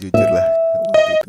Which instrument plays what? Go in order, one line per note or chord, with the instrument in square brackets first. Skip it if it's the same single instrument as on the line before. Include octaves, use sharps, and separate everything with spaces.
[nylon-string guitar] E5
[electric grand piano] D#5